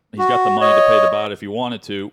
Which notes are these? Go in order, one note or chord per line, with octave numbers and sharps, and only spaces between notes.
F#4
C#5 D#5